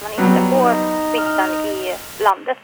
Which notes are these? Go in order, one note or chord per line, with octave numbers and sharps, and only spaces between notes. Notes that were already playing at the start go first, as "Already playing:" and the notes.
F#3 G3 B3
D#4
F6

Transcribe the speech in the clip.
man inte får smittan i landet